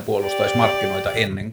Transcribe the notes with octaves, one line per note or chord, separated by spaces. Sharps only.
G4 D5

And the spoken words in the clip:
puolustaisi markkinoita markkinoita ennen